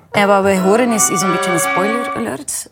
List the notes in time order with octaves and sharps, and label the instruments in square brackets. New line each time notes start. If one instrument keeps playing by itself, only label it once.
[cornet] A#4
[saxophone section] G#2 F#3 E5 [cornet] B4
[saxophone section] C3 [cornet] F#4 [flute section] F#5 D6
[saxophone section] G3 G#3 G4 [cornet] C#5
[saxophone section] C#4